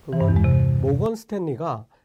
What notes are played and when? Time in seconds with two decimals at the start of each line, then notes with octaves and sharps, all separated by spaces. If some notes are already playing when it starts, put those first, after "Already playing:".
0.13 E3
0.21 G2
0.28 E2
0.36 G#3
0.44 C3